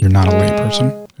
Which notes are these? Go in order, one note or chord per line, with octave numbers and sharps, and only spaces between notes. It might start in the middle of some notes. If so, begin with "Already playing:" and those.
G#3